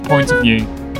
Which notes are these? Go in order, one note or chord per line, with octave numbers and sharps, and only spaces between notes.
C#5
B4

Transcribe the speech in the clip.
point of view.